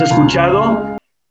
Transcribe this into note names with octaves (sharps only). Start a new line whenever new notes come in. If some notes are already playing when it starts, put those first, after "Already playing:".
Already playing: F5
C#2
C#3
C#3
G#3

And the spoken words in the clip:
escuchado,